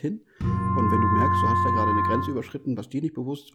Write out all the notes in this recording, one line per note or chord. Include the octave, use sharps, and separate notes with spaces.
F#2 A#2 F4